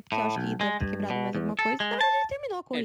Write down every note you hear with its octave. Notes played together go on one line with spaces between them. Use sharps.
A2
B1
G#3
G2
B2
E2
A4
G#3
A5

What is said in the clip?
Porque eu acho que deve ter quebrado mais alguma coisa. Na verdade, ele terminou a corrida.